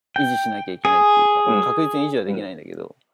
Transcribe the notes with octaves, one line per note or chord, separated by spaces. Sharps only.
G5
G#4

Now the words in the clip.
維持しなきゃいけないっていうか、うん確実に維持はできないんだけど、